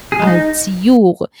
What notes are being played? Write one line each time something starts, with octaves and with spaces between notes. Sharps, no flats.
G#4
G#3
D#4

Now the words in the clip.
על ציור,